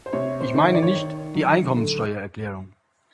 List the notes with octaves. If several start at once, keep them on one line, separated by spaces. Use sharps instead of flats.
C5
C3 C#5
C5
D#3
C#5
D5
C#5
D#3
F#3
D3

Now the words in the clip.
Ich meine nicht die Einkommenssteuererklärung.